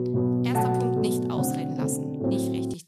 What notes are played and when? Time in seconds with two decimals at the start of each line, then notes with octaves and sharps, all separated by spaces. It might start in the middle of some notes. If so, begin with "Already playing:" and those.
Already playing: B2 F#3 B3
0.14 B2 F#3 B3
0.54 B2 F#3 A3 F#5 A5
0.96 B2 F#3 A3
1.37 D3 A3 C4 F#5
1.78 D3 A3 C4
2.20 A2 F#3 C4